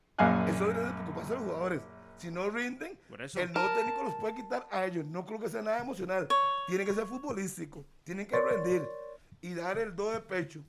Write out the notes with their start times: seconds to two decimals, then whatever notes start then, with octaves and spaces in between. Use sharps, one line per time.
0.19 A#1 F#2 A#2 F5 G#5 F#6
3.56 A#4 A5
6.30 C#5
8.34 A#4 C#5 D5 C6 C#6 A6